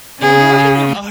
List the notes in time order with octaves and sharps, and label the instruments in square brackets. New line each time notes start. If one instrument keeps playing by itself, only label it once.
[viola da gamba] C#3 [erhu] G#4